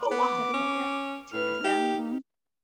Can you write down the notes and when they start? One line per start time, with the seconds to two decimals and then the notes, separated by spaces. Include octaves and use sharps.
0.11 B3 D6
0.54 C#4
1.33 A2 B4 F6
1.64 D#4 G4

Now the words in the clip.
yang wow, ceria, yang